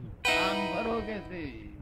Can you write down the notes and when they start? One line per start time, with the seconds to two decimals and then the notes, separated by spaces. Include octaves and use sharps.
0.25 D#4 E4 B4 F#5 G5